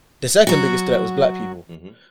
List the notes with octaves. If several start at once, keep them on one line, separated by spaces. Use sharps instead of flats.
F#3 F#4